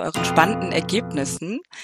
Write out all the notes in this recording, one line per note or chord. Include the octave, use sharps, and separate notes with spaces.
F2 B2 F5 C6